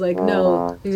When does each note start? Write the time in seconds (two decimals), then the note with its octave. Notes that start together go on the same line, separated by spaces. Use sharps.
0.14 F#2
0.43 F2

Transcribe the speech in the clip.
like no these